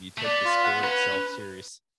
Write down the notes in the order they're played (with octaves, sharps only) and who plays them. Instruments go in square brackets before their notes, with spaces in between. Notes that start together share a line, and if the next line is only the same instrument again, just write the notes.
[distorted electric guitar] A3
[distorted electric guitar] B3 [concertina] D5
[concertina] F4
F#5
[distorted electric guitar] C#4 [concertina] B4